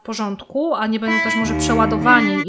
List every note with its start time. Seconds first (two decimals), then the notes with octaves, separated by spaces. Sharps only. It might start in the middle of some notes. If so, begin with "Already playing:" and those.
1.08 E4
1.43 D#2
2.04 D4